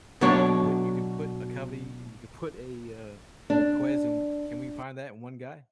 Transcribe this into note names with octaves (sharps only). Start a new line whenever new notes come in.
B2 F#3 D4 C#5
D4